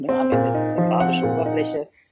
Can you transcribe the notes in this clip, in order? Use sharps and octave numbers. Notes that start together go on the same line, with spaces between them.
C4
A#2
D#4
F3
C4 F#5
A#2
D#4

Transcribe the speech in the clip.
Ne? Am Ende ist es eine grafische Oberfläche,